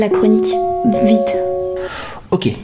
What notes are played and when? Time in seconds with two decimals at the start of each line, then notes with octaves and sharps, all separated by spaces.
0.11 F#4
0.53 F5
0.94 C#5
1.34 F#4